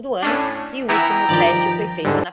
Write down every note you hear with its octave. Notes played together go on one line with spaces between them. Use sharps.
A2 C#4 D4
E3 B3 E4 G5 A#5
G2 D#3 F3 G4 D5
E2 G#2 D3 G3 A4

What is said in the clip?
do ano e o último teste foi feito na